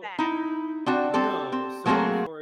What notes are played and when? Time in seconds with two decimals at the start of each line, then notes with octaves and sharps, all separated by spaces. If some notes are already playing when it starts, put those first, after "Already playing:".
0.19 D#4 E4
0.86 C4 D4 F#4
1.14 C4 G4 A4
1.52 C4
1.86 F#3 A3 A#3 C4 F#4 G#4